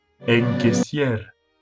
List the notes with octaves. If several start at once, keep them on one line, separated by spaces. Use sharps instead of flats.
C#3 F#3 B3 D5